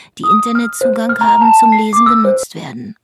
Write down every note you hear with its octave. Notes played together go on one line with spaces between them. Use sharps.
D#6
F6
C5
F6
A#5
A5
C7
D6
E6
C5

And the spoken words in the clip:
die Internetzugang haben, zum Lesen genutzt werden.